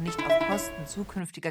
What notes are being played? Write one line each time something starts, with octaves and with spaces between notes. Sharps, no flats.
A4
E4
E5
E4
C#5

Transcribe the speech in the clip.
nicht auf Kosten zukünftiger